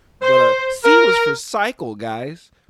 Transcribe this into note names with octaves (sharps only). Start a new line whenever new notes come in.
C5
A#4